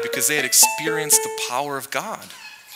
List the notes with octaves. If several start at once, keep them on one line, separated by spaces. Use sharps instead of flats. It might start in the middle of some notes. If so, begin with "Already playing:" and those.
Already playing: A#4
C#5
E5
A5
A4
A4